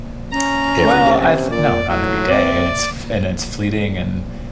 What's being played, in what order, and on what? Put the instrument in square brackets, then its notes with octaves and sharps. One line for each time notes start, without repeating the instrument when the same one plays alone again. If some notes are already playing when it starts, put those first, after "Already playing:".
[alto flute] C#4 [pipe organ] A#5
[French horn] C3
[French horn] A#2 [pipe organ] D5
[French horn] A2 [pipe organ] F#3
[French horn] C4 [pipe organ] D5 [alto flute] E5